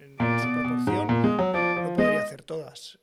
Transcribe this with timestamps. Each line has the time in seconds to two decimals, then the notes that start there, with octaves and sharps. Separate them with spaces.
0.20 A#2 D5
0.42 B2
0.65 B2
0.87 G#2
1.09 A#2
1.24 G#3
1.39 F#3
1.54 F3 D5
1.76 F3
1.98 G#3 D#5